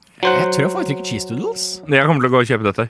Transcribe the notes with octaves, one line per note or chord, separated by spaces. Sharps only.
F#3 C5 F#5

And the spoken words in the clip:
jeg tror jeg foretrekker cheese doodles. Jeg kommer til å gå og kjøpe dette.